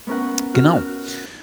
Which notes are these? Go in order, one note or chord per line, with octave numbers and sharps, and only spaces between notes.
B3 C#4 A#4 F#5
F#4 F6
F#6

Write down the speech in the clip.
Genau.